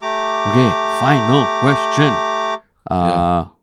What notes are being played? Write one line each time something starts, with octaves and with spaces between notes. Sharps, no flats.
A3 G4 A#5 D6